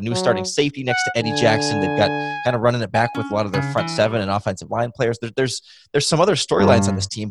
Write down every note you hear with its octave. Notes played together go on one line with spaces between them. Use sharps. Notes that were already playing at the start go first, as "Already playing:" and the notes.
F#3
F#5
D3 G#5
G#5
C#4
C#3
E3
G3
G2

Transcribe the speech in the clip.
new starting safety next to Eddie Jackson, they've got kind of running it back with a lot of their front seven and offensive line players. There, there's there's some other storylines on this team,